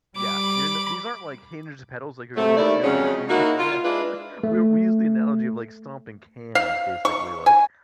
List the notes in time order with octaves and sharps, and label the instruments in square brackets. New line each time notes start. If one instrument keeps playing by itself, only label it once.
[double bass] G3 [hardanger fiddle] B5 D6
[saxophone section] C3 F#3 A3
D#2 A3 E4 D5
F2 C#3 F#3 G#3 C#4
A#3 D#4 E4 F#4
F4
G#3 D4 E4 F4 B4
[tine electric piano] A3
[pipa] F5
C#6
G#5